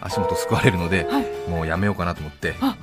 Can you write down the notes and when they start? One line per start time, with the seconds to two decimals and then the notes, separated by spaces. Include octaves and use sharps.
0.10 A#4 B4 E5 G5 A#5 B5
0.92 F4 G#4 F5
1.56 A6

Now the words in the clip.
足元救われるので、はい。もうやめようかなと思ってあ。